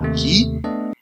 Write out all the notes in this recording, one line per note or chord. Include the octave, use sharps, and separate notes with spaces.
D#2 C3 A3
A3 B3 D4 A4 D#5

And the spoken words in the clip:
aqui,